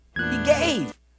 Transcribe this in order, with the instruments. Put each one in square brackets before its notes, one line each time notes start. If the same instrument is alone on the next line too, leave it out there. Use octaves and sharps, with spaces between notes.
[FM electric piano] E2 A#2 [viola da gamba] A3 B3 D4 [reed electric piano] F#6 G#6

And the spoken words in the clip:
he gave.